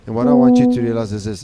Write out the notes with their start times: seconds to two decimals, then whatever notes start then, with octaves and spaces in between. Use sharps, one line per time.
0.22 B3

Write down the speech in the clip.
And what I want you to realize is this